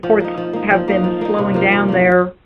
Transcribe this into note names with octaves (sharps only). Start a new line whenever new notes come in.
F3
A#3 D#4
F3
A#3 D#4
F3
A#3 D#4
F3
A#3 D#4
C3
F3 A#3
C3
F3 A#3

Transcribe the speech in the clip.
courts have been slowing down their